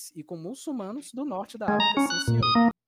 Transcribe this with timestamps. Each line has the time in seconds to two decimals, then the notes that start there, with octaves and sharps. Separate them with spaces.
1.68 G#3
1.80 A#5
1.97 C#4
2.10 F#6
2.28 A#2
2.43 D#6
2.55 A#3